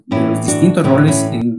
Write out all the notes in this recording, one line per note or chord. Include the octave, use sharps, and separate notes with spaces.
A2 E3 C#4 E4
D4 F#4
A2 E3 C#4 E4
C#4 E4